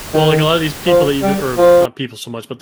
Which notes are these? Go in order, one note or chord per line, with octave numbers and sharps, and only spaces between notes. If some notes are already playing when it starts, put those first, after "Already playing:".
D#3
F3
G3
F3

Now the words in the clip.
Well, like a lot of these people that you, or not people so much, but